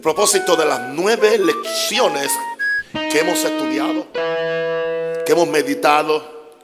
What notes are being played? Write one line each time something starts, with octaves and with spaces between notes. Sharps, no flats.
C#6
F#5
C5
D6
E5
G#5
A#5
G#6
D#4
B4 E5